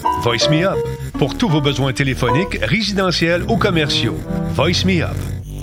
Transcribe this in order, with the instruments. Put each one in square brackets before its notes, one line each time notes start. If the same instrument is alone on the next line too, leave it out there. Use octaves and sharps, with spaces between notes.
[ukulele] D#4 F#4 A#5 B5
E4 F#4 C#5 D5
A#4
C#4
D4
F4 B4 B5
[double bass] C#2 B2
A#2 D#3
E3 G3
F#2 B2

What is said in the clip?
Voice Me Up. Pour tous vos besoins téléphoniques, résidentiels ou commerciaux, Voice Me Up.